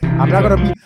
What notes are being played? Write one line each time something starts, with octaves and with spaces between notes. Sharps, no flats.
C3 E3
C3
F#3
C2
F3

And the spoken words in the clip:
I'm Keep not going. gonna be.